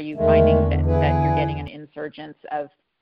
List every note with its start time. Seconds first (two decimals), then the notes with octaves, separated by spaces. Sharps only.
0.15 E2 D3 D#3 G#3 A3
0.86 E4 G#4 B4